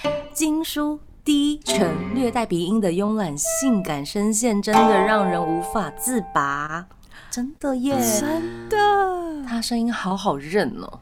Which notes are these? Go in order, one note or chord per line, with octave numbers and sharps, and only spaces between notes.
D4
F#2 C3 B3 G4 G#4 E5
E5
A3 D#4 G5 A5 C6
A#2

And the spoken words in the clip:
金叔。低沉、略带鼻音的慵懒性感声线，真的让人无法自拔。真的耶，真的，他声音好好认哦。